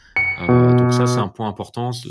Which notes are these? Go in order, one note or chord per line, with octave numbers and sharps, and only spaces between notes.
C#7
B2